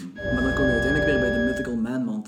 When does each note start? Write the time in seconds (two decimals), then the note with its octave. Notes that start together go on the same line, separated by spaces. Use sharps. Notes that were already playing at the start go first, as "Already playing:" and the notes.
0.21 F1 B1 G3 G4 D5 G#6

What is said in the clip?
mm, Maar dan kom je uiteindelijk weer bij de mythical man month.